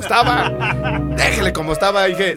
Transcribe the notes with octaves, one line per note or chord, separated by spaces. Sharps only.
C2 B2 D3 D#5
C#5 D#5 E5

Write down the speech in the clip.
estaba. Déjele como estaba, dije.